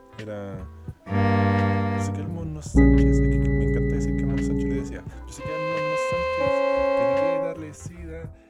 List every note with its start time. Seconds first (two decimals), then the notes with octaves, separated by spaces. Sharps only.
1.08 G2 A#3
2.74 A#1 C#3 G3 C#4 G#4 B6
5.44 C5
6.41 C#4